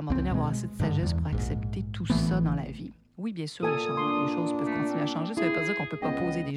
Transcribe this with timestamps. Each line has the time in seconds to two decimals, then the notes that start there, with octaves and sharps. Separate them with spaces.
0.10 C#2 C4
0.32 B2 G#3
0.79 G2 D3 G#3
1.03 E2
1.32 A#1 G#2
2.10 A1 E3 A3 B3
3.63 A#2 A4 G#5 D#6
3.97 D4 C6
4.66 A3
4.89 C4
5.37 E4 G#4
6.02 C#2 B3 D#5 G5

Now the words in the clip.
moment donné avoir assez de sagesse pour accepter tout ça dans la vie. Oui, bien sûr, les, les, choses peuvent continuer à changer. Ça ne veut pas dire qu'on ne peut pas poser des